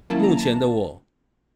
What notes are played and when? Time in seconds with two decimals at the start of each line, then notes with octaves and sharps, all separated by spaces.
0.10 D#3 F#3 A#3 C#4 E4 A5
0.23 A#5
0.37 A5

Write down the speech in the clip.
目前的我，